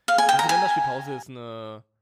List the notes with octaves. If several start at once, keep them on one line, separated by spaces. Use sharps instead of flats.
F5
G#5
G5
A#5
G#5